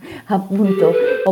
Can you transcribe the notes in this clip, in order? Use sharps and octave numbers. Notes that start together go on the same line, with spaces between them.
G4
A4
B4
C5